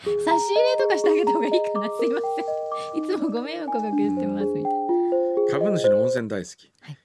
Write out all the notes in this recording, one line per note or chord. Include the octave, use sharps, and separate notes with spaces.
G#4
A#5
D#5
G#4
G#4
A#5
D#5
D6
A#4
G5
D#5
D6
D#4
D5
A#4
G#5
D4
C5
G#4
G5
F4
C5
G#4
D#5
C5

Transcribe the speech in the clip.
差し入れとかしてあげた方がいいかな。すいません。いつもご迷惑をおかけしてますみたい株主の温泉大好き、はい。